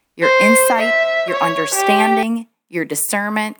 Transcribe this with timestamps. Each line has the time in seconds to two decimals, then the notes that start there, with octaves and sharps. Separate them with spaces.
0.22 C5
0.79 E5
1.31 C#5
1.75 G4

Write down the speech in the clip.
your insight, your understanding, your discernment.